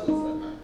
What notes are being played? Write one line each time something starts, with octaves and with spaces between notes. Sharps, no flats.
D#4